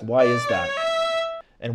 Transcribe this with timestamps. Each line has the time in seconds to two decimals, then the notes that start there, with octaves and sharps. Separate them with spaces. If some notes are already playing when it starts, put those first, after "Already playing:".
0.20 D5
0.49 C#5
0.78 E5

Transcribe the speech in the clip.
why is that? And